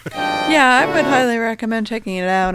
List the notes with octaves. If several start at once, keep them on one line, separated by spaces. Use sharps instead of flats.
G#1 G2 F3 D4 D#5 G5
A#2 D3 A3 E4 F#4